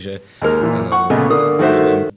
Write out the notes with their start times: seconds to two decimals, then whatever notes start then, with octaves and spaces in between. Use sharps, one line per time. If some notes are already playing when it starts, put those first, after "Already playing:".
0.42 D#2 G#3 A#4 F6
0.61 A#2 E3
0.92 F#5 C#6
1.10 A#2 C#3 A3 B3 D#5 G#5
1.30 D3 A#3 D4 D#6
1.59 D#3 A3 F#4 C5 E5